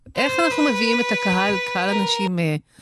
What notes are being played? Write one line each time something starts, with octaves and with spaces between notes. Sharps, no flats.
C5
B4
A#4